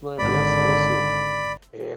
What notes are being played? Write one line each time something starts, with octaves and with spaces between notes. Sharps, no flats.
G#1 D3 D5 B5